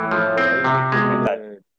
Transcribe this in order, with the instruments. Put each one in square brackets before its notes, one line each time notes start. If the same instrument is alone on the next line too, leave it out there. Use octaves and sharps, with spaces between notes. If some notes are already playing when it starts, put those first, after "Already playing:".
Already playing: [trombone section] A2 [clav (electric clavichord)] E3
[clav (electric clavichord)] F3
C4
C3
[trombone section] B2 [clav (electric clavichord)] G#3